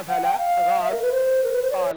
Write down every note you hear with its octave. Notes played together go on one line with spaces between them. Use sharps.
F#5
G5
F5
E5
A#4
B4
C5
A#4
B4
C5
D5
C#5